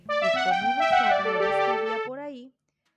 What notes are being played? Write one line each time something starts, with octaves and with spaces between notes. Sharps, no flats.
D5
E5
F#5
G5
E5
F#5
E5
D5
A4
G4
G4
A4
A4